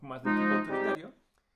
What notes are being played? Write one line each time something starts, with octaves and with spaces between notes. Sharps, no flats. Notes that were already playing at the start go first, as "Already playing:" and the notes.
F3 G#3 D#4
G#2 G3 C4 D#4 G4